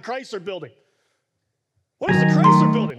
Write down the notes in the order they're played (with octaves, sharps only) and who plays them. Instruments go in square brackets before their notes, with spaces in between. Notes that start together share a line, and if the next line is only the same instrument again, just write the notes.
[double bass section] D#3 [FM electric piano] F#3 [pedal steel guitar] G#5 A#5
[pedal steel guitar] A3 [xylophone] A#5 C6